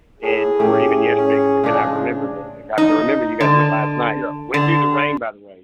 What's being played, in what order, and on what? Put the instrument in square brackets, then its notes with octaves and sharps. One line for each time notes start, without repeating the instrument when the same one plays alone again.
[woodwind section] A2 [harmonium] G#4
[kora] A2 [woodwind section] C#4 G4
[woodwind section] C#4
[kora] C#3 D4 [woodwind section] F3 G#3
[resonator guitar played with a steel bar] D#4
D3
D3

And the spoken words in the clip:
and or even yesterday, because again I remember that. I have to remember you guys went last night. Yeah. Went through the rain, by the way.